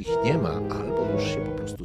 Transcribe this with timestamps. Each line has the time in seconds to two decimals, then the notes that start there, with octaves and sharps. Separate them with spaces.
0.07 E3 A#4
0.24 G#2 G4
0.33 G#4
0.42 G#2
0.60 E3 G4
0.73 E3 G#4
0.87 A#4
0.95 G#2 B4
1.13 D#3 C#5
1.31 G#2
1.40 B4
1.48 G#2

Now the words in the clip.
ich nie ma, albo już się po prostu